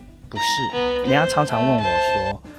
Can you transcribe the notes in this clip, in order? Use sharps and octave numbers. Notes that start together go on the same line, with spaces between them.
A#5
B3
C5
A3
C5 A5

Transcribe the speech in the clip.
不是，人家常常问我说